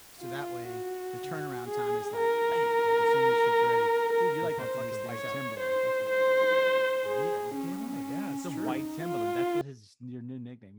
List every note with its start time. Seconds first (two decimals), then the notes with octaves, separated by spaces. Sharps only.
0.21 F4
0.70 F#4
1.68 G#4
2.17 A#4
4.13 A#4
4.62 C5
5.12 C#5
5.60 C5
6.10 C5
7.07 G#4
7.56 C#4
8.54 D#4
9.03 F4